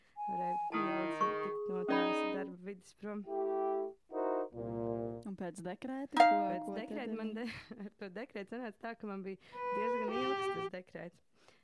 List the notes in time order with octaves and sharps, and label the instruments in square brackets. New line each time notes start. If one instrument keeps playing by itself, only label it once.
[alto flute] G#5
[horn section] D#3 [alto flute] E4 [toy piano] A5 D#6
[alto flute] G#4 [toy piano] C#6
[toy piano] C#4 D5 B5 [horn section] D#4
[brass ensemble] A3 E4 G4
D#4 E4 F#4 A#4 C5
C2 A#2
[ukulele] D#4 F5
[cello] B4
G4